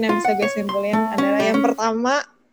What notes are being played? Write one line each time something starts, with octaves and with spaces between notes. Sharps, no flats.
F4
F#5
C#5
C6
A3
C#4
G3
C#4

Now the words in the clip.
yang bisa gue simpulin adalah yang pertama